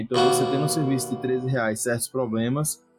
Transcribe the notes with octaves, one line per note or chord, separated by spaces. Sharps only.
D#2 B2 A#3 F#4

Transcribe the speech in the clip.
Então você tendo um serviço de 13 reais, certos problemas,